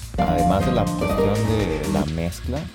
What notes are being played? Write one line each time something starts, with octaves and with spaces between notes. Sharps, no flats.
D3 F3 A#3 D4 D5 F5
D3 F3 A#3 D4 C5 D#5
A#2 A3 D#4 D5
D#5
A#4 D5
A#2 A3 D#4
D#3 G3 D4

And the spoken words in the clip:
además de la cuestión de la mezcla,